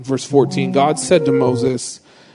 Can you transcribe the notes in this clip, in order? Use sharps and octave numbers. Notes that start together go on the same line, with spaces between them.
C#3
F#3
C4
A#4
A#2